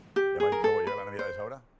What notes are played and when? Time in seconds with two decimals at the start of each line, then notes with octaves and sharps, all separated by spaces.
0.16 G4
0.40 G#4
0.52 A#4
0.64 A4
0.87 B4
1.19 C5